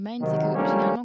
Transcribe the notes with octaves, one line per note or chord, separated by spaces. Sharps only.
C3 D#3 F#3
F3 G3 A3 A#3 C#4 D4